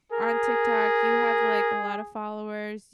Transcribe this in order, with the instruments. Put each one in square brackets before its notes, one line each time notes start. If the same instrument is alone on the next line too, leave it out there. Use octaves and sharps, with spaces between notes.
[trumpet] G#4 [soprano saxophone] A#4